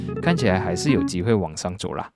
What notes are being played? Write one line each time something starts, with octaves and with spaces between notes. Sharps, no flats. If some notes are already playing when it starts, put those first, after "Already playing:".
Already playing: E2 C3 F#3 A3
G#4
A4
G#4
A4
G#4
F#4
C4
C#4